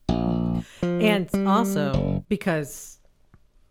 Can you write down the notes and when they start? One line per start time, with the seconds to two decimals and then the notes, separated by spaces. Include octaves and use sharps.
0.09 A#1
0.83 F3
1.34 G3
1.93 F#1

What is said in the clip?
And also because